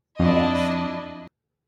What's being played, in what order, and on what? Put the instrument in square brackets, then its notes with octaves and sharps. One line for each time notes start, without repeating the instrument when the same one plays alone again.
[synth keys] F2 [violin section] D4 E4 D#5